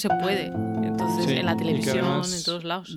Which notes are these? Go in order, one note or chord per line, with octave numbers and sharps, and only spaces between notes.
F3 F#5
C4
A2
A3
F3 A#5
C4
A2
A3
F#3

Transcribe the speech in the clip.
se puede. Entonces, en la televisión, en todos lados.